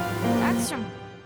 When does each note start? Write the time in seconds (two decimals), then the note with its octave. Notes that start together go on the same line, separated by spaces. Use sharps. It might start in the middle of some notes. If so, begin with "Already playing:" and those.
Already playing: F5
0.21 F3 A#3